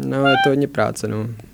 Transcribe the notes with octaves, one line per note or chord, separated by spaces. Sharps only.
F5
G5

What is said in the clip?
No, je to hodně práce, no.